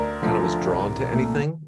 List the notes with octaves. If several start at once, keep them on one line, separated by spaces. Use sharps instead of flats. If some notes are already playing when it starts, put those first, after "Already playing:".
Already playing: D2 A#4 D5
D3 F3 A3
C2
A#2 A3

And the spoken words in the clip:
kind of was drawn to anything.